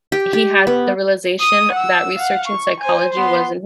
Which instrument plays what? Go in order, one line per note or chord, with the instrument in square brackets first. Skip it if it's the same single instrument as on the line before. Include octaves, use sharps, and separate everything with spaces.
[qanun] G4
G4
B3
[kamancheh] D#6
F#5 E6
F5 F#5
C#6
C5 G#5
B3 C6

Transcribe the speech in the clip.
he had the realization that researching psychology was in